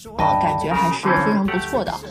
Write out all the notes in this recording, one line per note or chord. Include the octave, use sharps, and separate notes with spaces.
G2 D#5
C#3 A#4
D3 E3 C4 C#4
A3 G4 F#5